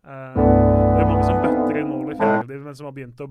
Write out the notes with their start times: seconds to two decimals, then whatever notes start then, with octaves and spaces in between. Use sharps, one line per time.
0.36 C2 G2 D3 E3 A3 B3
1.44 C4 D#4 F5
2.19 A2 G#3